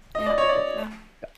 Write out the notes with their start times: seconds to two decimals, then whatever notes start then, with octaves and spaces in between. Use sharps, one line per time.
0.15 D#5
0.26 D5
0.38 C#5
0.49 D5